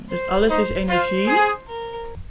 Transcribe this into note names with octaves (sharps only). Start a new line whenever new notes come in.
C5
D#4 C5
F4 C5
G#4
A#4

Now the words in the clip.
Dus alles is energie,